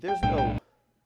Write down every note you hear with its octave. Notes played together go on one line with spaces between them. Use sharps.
G5
B1 A2 G3 D4 G5
G5